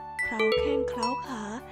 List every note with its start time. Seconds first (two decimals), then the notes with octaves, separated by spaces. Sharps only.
0.19 B6
0.40 A4
0.52 B4
1.03 B5